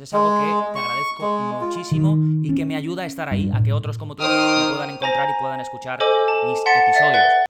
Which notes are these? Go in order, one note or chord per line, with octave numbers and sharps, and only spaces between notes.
G#3
C#6
G#3
F4
D#3
C#4
G2
A2
D#3 C5 D6 D#6 F6
C5 G#5 A#5 A#6
A4 C5 D#5 G#5 D6
A5
F#5 A5 C6 A6 B6 C#7
D5 E5 A6
B4 F#5 A6 G7